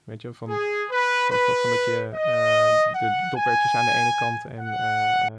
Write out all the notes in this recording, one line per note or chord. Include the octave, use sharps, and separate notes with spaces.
G#4
B4
B4
D#5
F#5
G#5
F#5